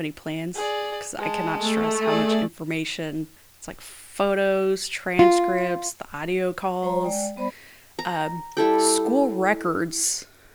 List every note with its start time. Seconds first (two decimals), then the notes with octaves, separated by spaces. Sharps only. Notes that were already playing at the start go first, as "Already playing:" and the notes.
0.55 G#4 D5
1.18 G#3 A5
1.62 A3
2.05 G#4 D5
5.19 F4
6.82 G3 C5 C#5 A#5
7.03 G#3 D5 G5
7.36 G3 B3 C5 D5 B5
7.99 A#5
8.57 G3 E4 A4 G5